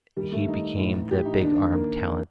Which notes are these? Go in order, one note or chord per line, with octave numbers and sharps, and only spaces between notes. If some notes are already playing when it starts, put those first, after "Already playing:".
D#2 D#3 G3
A3
D#4
A1 A2
G4
D#4
D#2 D#3 D4
D4
A#3